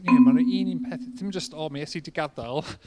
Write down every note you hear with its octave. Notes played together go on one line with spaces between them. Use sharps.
B3 C4